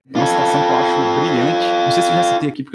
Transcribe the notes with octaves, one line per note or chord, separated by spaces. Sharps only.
F4 A4